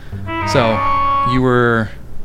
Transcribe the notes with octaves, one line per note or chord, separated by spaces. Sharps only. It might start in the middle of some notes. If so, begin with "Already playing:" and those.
G2
E4
G2 D#4
D4
C#4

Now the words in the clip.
So you were,